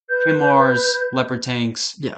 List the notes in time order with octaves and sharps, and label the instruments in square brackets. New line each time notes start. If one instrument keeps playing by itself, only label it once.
[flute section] B4 G6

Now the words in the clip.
HIMARS, Leopard tanks, Yeah.